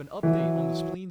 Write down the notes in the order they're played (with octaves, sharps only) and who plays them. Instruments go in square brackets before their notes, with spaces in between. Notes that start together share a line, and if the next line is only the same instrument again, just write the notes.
[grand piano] E3 [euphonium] F#3